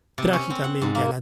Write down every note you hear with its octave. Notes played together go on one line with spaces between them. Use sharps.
C3
C#4
C4
F#5
G#2
A#3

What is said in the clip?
trágicamente a la